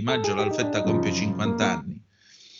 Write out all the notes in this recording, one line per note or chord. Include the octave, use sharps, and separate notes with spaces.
A4
G#4
G4
D#4
D4
D#4
F#2 C#3 F3
A#3
A#3